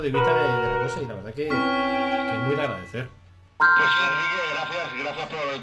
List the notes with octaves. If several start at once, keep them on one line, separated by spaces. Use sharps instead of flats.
B2 F#4 A#4 B4 B5
C4 C#4 E4 B4 G5 C#6 F6 B6
A#5 C6 F6 G6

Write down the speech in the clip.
de vista de, de la cosa y la verdad que, que es muy de agradecer. Pues sí, Enrique, gracias, gracias por el